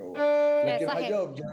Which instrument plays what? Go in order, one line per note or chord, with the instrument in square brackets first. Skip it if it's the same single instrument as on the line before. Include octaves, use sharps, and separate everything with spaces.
[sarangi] D4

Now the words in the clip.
هو. إيه، لكن حجاوب